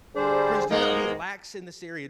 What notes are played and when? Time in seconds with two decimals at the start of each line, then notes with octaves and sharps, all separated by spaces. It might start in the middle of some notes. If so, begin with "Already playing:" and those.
0.16 D3 G3 D4 G#4 C5
0.71 G#2 G#3 A#3 B3 D#4